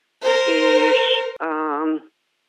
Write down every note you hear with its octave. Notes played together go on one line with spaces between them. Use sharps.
A#4 C5